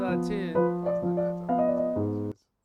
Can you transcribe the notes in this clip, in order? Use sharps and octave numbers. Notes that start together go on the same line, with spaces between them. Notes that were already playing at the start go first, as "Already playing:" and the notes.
Already playing: B3
F3
F3 B4
D5
F3
D5
B3 F5
D#5
D5
D#5
G#2